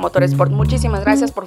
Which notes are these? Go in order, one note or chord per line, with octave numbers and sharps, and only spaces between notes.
C#3
D2
C#4